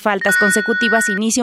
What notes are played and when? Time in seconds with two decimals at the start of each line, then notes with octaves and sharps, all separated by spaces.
0.21 A#6
0.29 F#6
0.36 A#6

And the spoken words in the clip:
faltas consecutivas inicia